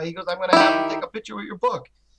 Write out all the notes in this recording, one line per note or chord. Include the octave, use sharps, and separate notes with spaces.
D#3 E4 G4